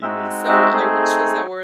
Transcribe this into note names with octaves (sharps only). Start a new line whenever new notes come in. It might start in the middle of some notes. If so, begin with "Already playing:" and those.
G#3 C4 D#4 F#4 E5
E5
A3 C4 D#4 G#4